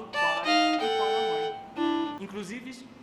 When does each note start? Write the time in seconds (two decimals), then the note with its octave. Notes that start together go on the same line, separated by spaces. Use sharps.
0.13 D5 A5
0.44 D#4 D#5 F5
0.80 A4 F#5 G5
1.76 D4 E4